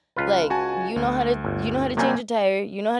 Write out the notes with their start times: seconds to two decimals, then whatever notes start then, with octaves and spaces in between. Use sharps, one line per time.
0.16 C#2 F4 B4
0.50 F#4 G#5 A5
0.96 D2
1.45 G1
1.97 C3 F#3 G3 A#3 G#5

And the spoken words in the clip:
like you know how to you know how to change a tire, you know how